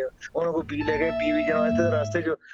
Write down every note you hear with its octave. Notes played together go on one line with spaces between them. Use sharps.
G#2 D#3
A#1 A5
E5
F#3 A#3
G#2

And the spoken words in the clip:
ਉਹਨਾਂ ਕੋਲ ਬੀ ਲੈ ਕੇ ਬੀ ਬੀਜਣ ਵਾਸਤੇ ਤੇ ਰਸਤੇ 'ਚ